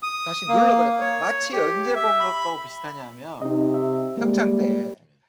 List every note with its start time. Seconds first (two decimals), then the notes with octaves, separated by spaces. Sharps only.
0.03 D#6
0.49 A#3
1.01 C#5
1.53 G4
1.96 E5
2.20 B5
3.42 C3 D#4 D#5
3.74 E5
4.17 G3 G#3 A#3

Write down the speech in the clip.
다시 눌러버렸다면 마치 언제 본 것과 비슷하냐 하면 평창 때